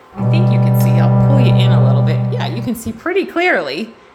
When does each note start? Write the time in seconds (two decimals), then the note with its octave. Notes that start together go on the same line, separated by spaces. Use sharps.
0.16 B2 G3